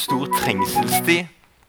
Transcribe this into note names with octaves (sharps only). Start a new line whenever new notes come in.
F#3 B3 F#4 B5
B5
F#3 B3 F#4 G#5
B5
B2 F#3 B3 F#4 G#5
F#5